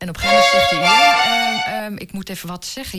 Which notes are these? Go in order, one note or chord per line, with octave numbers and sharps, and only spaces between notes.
C#5 F5
F5 A5 D6 F6
F#5